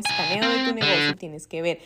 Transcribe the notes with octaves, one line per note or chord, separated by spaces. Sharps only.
C2 G#5
C4
D3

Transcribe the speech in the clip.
escaneo de tu negocio y tienes que ver